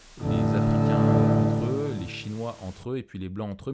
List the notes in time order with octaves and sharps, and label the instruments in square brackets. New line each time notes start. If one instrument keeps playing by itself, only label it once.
[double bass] A1 D3